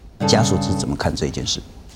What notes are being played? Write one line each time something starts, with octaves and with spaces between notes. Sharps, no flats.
G2 C#3 A4